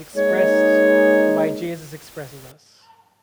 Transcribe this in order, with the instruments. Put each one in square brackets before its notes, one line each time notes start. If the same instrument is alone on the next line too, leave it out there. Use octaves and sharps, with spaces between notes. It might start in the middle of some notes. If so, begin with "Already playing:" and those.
[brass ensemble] G#3 A#3 D#4 [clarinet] C#5